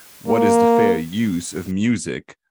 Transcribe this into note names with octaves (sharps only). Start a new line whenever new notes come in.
A#3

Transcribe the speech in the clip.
what is the fair use of music